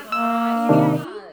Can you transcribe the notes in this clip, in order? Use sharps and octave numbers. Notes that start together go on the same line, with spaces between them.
A#3 E6
C3 D#3 D4